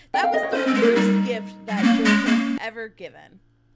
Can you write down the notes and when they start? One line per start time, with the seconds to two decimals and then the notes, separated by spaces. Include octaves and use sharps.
0.14 G5
0.23 F5
0.34 D#5
0.43 C#5
0.53 C#4 C5
0.67 C4
0.75 G#3
0.82 A#3 A#4
0.96 G3 D#4
1.69 G3
1.76 G#3
1.83 A#3 C#4
2.05 G#3
2.26 A#3 C#4